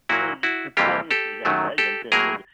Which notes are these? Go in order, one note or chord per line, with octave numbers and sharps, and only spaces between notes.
A#2 F#3 A#3 E4 F#4
E4 F#4
F2 C3 E3 G3 A#3 F4 G4
G4 A4
F#2 D#3 F#3 A3
G4 A4
A2 F#3 A#3 G#4 A#4